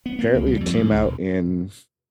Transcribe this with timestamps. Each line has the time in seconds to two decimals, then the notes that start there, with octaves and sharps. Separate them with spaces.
0.06 B3
0.19 A#3
0.34 C#2
0.46 G3
0.61 F2
0.77 G#2
0.90 C#2
1.02 E1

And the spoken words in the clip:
apparently it came out in